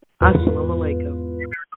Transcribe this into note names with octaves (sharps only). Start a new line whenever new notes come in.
E2 G#2 F4 B4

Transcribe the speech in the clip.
Assalamu alaikum.